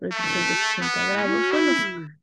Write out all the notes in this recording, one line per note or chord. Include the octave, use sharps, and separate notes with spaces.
A3
B3
C#4
E4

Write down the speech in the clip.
de 360 grados. Bueno, Mm,